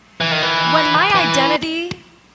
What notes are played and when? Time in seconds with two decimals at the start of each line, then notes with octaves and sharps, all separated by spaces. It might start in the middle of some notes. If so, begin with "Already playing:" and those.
0.21 E3
0.32 D#3
0.42 E3
1.15 E3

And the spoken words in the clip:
When my identity